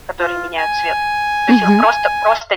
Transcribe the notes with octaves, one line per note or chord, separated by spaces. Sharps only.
F4
G#5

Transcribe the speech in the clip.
которые меняют цвет. То есть mm-hmm. их просто, просто